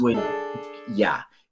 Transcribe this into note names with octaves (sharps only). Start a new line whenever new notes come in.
D4 G#4 A4